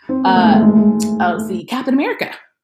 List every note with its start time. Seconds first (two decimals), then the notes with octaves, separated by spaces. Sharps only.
0.09 C4
0.27 A#3
0.36 A3
0.45 G#3
0.54 A3
0.62 G#3
0.69 A3
0.77 G#3
1.35 A3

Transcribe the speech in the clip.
uh, uh, let's see, Captain America.